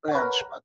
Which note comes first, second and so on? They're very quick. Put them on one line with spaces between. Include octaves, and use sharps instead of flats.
F#5 C#5 B4 A#5 A#4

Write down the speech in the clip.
Dayanışma